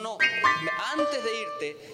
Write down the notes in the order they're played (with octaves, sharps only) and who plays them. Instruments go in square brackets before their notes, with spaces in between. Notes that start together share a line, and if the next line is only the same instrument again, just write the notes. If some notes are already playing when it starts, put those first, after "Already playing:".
[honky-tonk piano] G6 A#6 C7 C#7 D#7 F7
C6 D6 A6 B6
D5